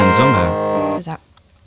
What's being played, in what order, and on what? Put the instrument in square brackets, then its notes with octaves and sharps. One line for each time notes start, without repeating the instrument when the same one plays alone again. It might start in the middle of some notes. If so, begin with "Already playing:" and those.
Already playing: [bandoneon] G#2 A#4 C5
D#3
G2